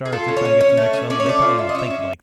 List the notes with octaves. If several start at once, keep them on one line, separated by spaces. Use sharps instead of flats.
G#4
F4 A4
C#4
C#5
C#4
C#4
A3
C#4
C#4 D5
C#5
A3 D5
F4
F4 E5
D#5
C#4 E5
C#4